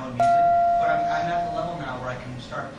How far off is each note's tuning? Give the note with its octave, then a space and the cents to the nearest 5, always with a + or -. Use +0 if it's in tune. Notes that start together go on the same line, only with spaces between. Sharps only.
F5 -15